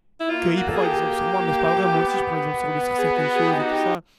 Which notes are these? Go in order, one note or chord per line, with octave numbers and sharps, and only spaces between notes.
E4
A#3 F4
F#4
A4
G#4
G4
A#3
B3
G#4
F#4
G#4
G4
D#4
F#4
G4